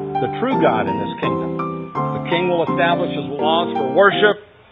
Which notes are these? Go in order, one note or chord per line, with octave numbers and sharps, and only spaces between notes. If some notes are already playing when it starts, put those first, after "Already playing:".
Already playing: D2 D3 G3
G5
F2 C3 E3 G3 A#3 A5
A#5
E2 E3 G3 C4 C6
D6
D2 D3 A3 C4 C6
A#5
F2 D3 G3 C4 C6
D5
A2 G3 A#3
G5
E3 G3 C4 F5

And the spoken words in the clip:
the true God in this kingdom. The king will establish his laws for worship.